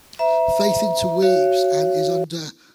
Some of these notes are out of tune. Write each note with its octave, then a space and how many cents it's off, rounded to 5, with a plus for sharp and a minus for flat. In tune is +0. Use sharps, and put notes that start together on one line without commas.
B4 +45 E5 +0 A#5 +30
F#4 +15 C#5 +0 F5 -35